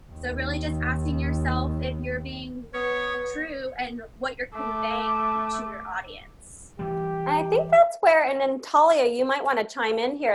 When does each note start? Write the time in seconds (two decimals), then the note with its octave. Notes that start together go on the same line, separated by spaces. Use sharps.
0.11 D#2 D#3
2.74 B3 B4 C#5
4.54 A3 D6
6.79 E3 G3 G4